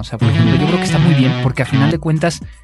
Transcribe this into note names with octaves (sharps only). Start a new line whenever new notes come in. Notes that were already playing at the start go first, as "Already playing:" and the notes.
C#3
E3
E3
F#3
G#3
F#3
E3
B2
C#3
B2
A2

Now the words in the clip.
O sea, por ejemplo, yo creo que está muy bien porque a final de cuentas,